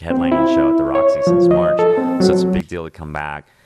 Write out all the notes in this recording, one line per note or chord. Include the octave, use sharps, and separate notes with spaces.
C4
E4
C#5
F3
D#5
A4
C4
F#3